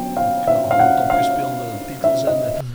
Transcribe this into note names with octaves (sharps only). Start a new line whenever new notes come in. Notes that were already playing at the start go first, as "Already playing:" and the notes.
Already playing: F#3 B3 G5
F5
E5
F5
F#5
F5
E5
D#5